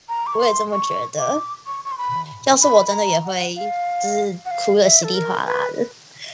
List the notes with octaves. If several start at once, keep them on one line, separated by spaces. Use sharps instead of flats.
A#5
D6
C#6
C6
C#6
D6
C#6
C#6
C6
B5
B5
B5
A#5
F#5
F5
F#5
F5
E5
A4
A#4
B4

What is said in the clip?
我也这么觉得。哦要是我真的也会，就是哭的稀里哗啦的，